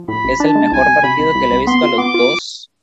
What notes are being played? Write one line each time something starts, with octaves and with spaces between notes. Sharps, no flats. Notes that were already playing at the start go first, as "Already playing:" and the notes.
Already playing: F3
A2 B5
A1
D4 A5
G#3
C2 G#5
C3
C3 B5
C2
C2
C2
B3 C6
F4
B3 D6
F4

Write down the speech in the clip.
es el mejor partido que le he visto a los dos